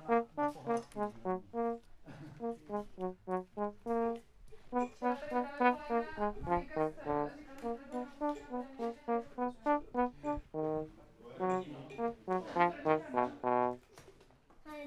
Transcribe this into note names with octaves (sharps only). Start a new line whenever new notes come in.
A#3
D4
A#3
G#3
F#3
A#3
A#3
G#3
F#3
F#3
G#3
A#3
B3
B3
B3
B3
A#3
G#3
F3
D#3
D3
A#3
B3
D4
B3
A#3
A#3
B3
D4
B3
D4
D#3
F#3
A#3
F#3
F3
D#3
B2
B2